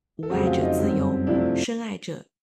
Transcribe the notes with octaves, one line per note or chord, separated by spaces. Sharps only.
A4
F2 C#3 F#3 A3 C4 F#4 G#4
F4 G4
D#4 F4
F#2 D3 G3 C4
C3 F3 A3 C4 D4 E4